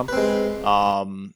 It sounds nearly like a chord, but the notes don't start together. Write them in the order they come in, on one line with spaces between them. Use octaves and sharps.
B4 C4 G#3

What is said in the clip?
him. Um,